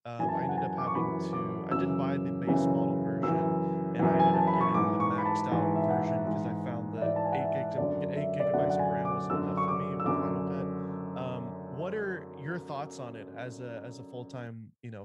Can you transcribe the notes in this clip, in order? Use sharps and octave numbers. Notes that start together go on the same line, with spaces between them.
F#2 E3 G#5
A5
G#5
F#5
G#5
D6
C#6
F#2 E3 B5
D6
F#2 C#3 E3 E6
F#2 C#3 E3
F#2 E3 E6
F#2 E3
G#5
A5
B5
C#6
G#2 E3 D6
C#6
B5
A5
G#2 E3
E5
F#5
E5
G#2 E3
E5
G#2 E3 D5
A5
G#5
F#5
E5
F#2 D3 D5
E5
D5
E5
F#2 D3 F#5
F#5
G#5
D6
F#2 D3 E6
C#6
D6
E6
F#2 D3 D6